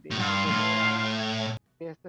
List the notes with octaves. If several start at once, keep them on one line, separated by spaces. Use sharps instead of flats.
A2
G2 F4 F5
G2
A2